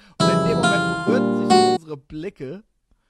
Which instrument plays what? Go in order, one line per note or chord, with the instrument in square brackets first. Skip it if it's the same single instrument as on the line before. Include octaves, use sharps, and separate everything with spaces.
[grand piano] F2 C#3 E3 G3 [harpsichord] E4
[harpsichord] F4
[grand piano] A#2 G3 A#3 D4
[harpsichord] F#4